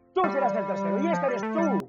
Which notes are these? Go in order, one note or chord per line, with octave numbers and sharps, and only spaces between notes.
G3
F3
G3
A3
G3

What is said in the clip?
Tú serás el tercero. Y ese eres tú.